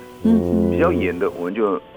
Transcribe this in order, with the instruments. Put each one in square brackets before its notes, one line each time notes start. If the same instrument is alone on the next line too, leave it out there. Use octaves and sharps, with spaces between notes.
[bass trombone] F2